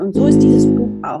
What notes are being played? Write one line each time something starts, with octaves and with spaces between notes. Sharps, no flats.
G#1